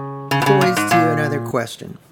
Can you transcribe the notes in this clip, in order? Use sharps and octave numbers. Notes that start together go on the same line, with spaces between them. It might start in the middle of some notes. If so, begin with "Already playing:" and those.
Already playing: C#3
C#3
B2
C#3
A#2
G#2
A#2